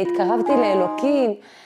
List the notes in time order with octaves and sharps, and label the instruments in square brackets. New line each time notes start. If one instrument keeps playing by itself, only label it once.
[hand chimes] F4
[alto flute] D#4 [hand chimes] G#5 C6
[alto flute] D#4